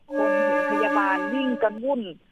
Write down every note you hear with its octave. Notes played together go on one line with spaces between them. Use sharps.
D4 C#5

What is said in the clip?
คนเห็นพยาบาลวิ่งกันวุ่น